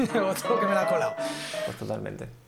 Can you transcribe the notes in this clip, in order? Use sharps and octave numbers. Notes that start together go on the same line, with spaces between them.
C#3 F3 A#3 D#4
F#3 B3 E4 C#5
D5
D#5
A2 E3 G#3 C#4 E5
D3 G3 C4 D#4
F3 D#5